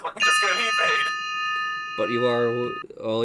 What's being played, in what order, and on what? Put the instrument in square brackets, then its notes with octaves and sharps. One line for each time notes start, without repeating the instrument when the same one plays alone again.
[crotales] D#6 A6 D#7 F7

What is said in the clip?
I'm just gonna evade. But you are well.